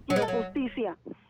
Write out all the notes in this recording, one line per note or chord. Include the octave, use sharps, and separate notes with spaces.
F#3
G#3
A4
F#3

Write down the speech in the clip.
Quiero justicia,